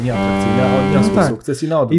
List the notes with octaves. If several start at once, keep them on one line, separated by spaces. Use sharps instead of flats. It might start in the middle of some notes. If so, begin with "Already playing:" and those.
G2 G3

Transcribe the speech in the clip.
nieatrakcyjne, a odniosły no tak. sukces i na odwrót.